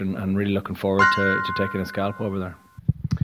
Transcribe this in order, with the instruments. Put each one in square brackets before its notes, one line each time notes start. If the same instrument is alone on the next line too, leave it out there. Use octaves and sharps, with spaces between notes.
[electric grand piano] C6 F6 F#6 A#6